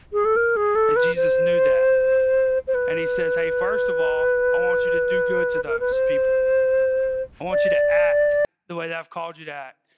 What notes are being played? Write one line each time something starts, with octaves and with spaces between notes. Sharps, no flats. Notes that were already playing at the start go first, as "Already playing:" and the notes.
G#4
A4
A#4
G#4
A4
B4
C5
C5
B4
A#4
B4
C5
D5